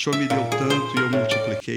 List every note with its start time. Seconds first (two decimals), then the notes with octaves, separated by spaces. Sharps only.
0.13 E5
0.30 A#2
0.52 G#4
0.70 C5
0.97 A#4
1.13 A2
1.31 D5